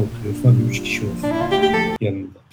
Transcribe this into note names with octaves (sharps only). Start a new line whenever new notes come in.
A#2
D4
G3
A#2
F4
A#3
F3
A#2 D4
E4
D3 F4
G4
A3
G4
F3 A4